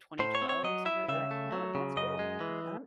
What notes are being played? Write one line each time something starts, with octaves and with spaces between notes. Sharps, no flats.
A2 C5
C#5
C4
C#5
F#3 D#5
E4 E5
C#3 E5
A3
F#3
C#3
F#2 D#5
G#3
E3